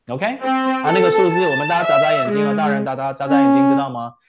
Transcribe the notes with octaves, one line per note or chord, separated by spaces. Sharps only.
C4
A4
A5
E5
G#3
C#4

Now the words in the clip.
OK。啊，那个数字，我们大家眨眨眼睛哦，大人大家眨眨眼睛，知道吗？